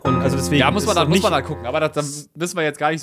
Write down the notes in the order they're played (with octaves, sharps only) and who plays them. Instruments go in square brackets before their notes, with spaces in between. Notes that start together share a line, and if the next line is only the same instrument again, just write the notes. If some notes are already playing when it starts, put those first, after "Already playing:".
[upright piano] F2 D#6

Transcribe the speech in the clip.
Und also deswegen. Ja, muss man, da, muss man da gucken, aber dann müssen wir jetzt gar nicht